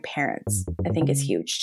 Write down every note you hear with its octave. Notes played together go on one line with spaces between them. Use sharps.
G#2
F#2
E2
F#2
G#2
C#3